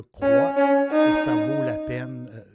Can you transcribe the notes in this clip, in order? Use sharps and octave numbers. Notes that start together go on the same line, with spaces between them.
C#4
C#4
D#4